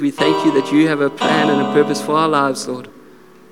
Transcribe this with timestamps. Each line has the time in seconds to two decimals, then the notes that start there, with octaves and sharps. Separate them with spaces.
0.18 D#3 G3 E4
1.21 C#3 G#3 A3 B3 D4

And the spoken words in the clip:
We thank you that you have a plan and a purpose for our lives, Lord.